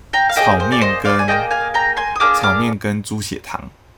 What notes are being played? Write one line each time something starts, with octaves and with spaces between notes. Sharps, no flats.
G5 A#5
F5
A#3 D4 G#4 D#5 G5
C5
D5
C5 D#5
D5 F5
G#5
A#3 D4 G#4 D#5 G5
F5 G#5
G5 A#5
G#5 C6
D#6
A#3 D4 G#4 D6 F6
D6 F6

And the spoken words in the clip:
炒面跟炒面跟猪血汤，